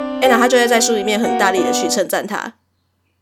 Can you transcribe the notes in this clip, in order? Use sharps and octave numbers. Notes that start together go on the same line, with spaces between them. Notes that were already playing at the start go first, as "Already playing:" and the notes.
Already playing: C4 D4 D5
G4 G5
B3
A#3 F#4 F#5
B3 D4 D5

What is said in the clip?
安娜她就会在书里面很大力的去称赞他。